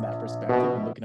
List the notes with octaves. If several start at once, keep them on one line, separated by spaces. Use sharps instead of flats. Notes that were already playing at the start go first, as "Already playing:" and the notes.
Already playing: A#1
B2